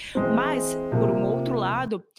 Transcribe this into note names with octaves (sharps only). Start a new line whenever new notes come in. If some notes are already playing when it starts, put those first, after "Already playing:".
E3 G#3 C4
C3 F3 A#3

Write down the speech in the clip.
Mas, por um outro lado,